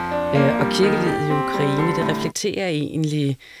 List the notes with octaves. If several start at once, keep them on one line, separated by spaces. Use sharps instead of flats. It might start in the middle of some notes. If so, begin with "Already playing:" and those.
Already playing: F2
D4
A#3
G3
D#3
G4
C4
G3
D3
A2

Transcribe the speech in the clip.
Øh, og kirkelivet i Ukraine, det reflekterer egentlig